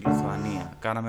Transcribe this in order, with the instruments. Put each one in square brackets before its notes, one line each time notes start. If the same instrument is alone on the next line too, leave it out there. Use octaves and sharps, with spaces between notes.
[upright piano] D2 D3 A3